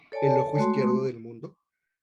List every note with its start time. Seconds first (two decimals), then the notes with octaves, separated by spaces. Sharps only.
0.12 A4 C#5 D5 G#5 A5
0.57 G#3 A3 F#4 C6